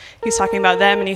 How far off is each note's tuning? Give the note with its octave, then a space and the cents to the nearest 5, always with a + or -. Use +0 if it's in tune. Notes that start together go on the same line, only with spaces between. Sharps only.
A#4 -20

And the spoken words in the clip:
he's talking about them, and he